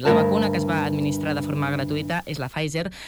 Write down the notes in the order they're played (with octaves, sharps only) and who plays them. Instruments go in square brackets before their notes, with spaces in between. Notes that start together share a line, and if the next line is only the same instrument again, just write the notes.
[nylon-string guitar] D2 G2 D#3 A#4 A5